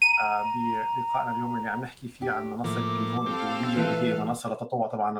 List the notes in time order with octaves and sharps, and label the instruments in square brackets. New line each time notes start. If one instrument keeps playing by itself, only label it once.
[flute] A#5 [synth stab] D#7
[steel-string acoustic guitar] D4 G4
[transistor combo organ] A2 A#3 [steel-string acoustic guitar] F3 E4 [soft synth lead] D6
[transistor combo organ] C4 G4 [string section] A4 F5
[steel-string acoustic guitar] A#2 E3 A3 [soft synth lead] B4